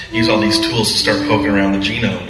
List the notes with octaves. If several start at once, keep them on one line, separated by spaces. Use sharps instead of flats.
E4
D4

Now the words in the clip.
use all these tools to start poking around the genome.